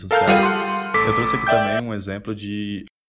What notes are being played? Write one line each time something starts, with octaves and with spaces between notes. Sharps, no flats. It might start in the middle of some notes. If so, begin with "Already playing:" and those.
A4 A#4 F5 A5 F6 G6
G3 F4 G#4 F5 F#5 D#7
F#5 C6
A1 A4 D6 B6
D5 E5 G5 G6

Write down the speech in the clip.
sociais, eu trouxe aqui também um exemplo de